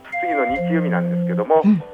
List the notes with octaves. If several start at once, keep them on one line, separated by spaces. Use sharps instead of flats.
F5
F3